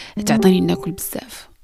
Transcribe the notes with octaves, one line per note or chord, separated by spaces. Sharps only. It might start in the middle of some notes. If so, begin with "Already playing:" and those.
G#3
A3
G4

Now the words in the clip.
تعطيني ناكل بزاف